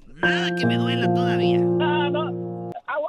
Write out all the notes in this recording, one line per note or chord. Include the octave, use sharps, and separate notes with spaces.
F3 G6
A#2
F3
F3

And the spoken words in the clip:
Nada que me duela todavía. Ah, no. Agu-